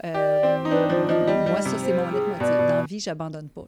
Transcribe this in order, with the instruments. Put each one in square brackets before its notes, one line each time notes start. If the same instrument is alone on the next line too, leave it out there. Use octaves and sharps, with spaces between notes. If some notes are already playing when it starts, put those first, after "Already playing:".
[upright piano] G4 [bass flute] D5
[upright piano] C4
D#4
[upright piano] D4 [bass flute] B4
[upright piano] F3 [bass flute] C5
[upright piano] F3 [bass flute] D#5
[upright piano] G3
G3
C3
[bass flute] C5
G#4
[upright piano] B2 [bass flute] D5
[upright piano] B2